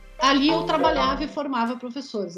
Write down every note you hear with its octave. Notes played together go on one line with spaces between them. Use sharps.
D#5 A#5
E3 F4 A4 A5 A#5
F#4 B4 C5 D5 F5
G3 E5 A#5 D6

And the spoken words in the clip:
ali eu trabalhava e formava professores.